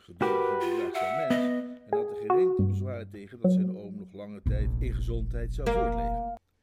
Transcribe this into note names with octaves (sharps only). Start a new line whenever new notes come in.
F#4 G4 A#4 B4
F4
E5 F#5
B3 D#5
G#4
F#4
G2
F#3
F1 A#1
A#3